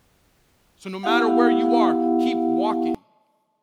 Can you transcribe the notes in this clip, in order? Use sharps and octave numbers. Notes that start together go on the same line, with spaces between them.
B3 E4 G4 F5 F#5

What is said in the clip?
So no matter where you are, keep walking.